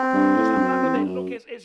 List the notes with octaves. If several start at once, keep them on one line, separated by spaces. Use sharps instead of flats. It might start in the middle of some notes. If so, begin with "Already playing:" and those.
Already playing: C4
G2
A2
G2
F#2
E2
G2
F#2